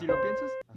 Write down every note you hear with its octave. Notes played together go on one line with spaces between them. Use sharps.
C5